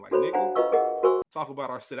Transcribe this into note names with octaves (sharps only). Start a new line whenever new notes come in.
D4 F#4 A4 C5 C#5 B5
D4 C5 F5 F#5 G#5 A#5
F4 B4 D#5 F5 C#6 E6
G#4 A#4 D#5 F#5
F#4 A#4 C5 G#5 C#6 E6